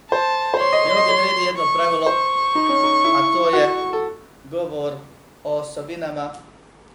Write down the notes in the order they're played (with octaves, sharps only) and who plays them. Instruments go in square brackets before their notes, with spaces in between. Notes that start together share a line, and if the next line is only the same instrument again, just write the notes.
[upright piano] C5 [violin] A5
[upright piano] C5
[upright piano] C#5 [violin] C6
[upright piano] D#5
C#5
D#5
C#5
[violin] C#6
[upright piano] C5 [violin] C#6
[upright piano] D#4
C#4
D#4
E4
F#4
A4